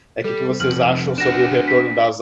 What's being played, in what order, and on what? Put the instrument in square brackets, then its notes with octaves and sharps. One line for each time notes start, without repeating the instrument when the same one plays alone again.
[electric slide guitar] G3 [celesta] A4
[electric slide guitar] F2 C3 [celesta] F6 F#7
[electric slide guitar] D4 F#4 [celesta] A#6 E7
[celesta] B6